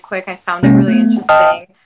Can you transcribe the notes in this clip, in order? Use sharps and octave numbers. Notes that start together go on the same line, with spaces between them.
C3 G#3 A#3 C#4
A3 B3
D#5 G5 A5 D#6 F6